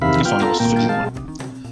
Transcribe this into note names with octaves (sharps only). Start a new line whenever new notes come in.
E2 C3 D#3 E5 F5 B5
B3 F4 G5 F6
F4 A4 A#5
A#2 A#3 G5
G#3 F5 A5